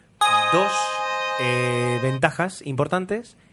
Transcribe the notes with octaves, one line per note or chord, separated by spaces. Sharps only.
C5 D#5 G#5 D#6